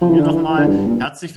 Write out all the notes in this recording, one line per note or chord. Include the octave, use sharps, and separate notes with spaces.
F3
E3
D3
E3
E3
D3
G2
G2
A#2